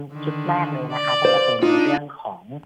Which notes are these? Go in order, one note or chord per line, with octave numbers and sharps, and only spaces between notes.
D3 D#3
D5
C5 F5
D4 D#4 F4